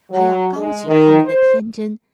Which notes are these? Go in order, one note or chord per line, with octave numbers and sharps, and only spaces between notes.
F#3
G#3
D#3
C5